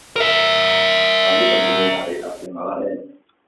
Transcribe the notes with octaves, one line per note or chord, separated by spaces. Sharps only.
A#4 E5